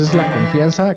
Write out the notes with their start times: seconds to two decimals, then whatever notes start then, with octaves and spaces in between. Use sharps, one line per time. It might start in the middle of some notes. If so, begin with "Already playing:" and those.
0.07 E2
0.13 D3
0.19 D#3
0.25 F2
0.31 E3